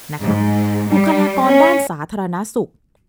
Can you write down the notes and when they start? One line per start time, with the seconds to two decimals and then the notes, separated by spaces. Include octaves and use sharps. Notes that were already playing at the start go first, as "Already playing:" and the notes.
0.20 G#2
0.90 G3
1.43 C#4